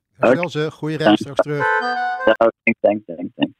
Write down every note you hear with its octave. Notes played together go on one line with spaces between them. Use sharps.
A4 B4 C5
B3 G6
F#5
C5